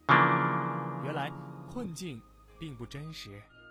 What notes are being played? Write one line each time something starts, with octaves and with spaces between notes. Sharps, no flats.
C#3 E3 F3 A#3 D4